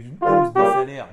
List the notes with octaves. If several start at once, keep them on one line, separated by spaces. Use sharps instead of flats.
G2 D3 G3 F4
C#2 C#3 G3 A#3 G4